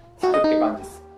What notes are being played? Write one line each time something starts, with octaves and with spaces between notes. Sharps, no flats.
F#4
D#5
D#4